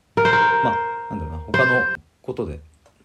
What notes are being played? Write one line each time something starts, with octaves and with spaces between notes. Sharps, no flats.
A#4
C5
A#4
C5